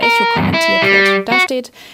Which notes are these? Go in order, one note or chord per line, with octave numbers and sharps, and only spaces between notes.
A#4
E2 G2
E4
G3
F#4